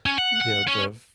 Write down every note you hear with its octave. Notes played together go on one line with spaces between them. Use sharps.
C#4
F#5
F#5
C#4